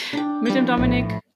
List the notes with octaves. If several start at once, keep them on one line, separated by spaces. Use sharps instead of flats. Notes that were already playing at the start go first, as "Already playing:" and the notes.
D4 G5
E3 F3 G3 G6
A#1 A2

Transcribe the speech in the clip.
mit dem Dominik.